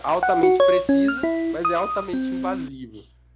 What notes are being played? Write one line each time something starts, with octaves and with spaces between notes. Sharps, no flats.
F#5
F#4
C#5
C#4
F6
E4
D#6
C4